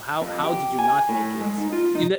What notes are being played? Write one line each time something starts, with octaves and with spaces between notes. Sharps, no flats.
F2
G4
G#5
A2
G#3
D#4
F4
D#4